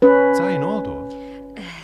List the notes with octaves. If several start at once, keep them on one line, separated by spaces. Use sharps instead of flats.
C#4 B4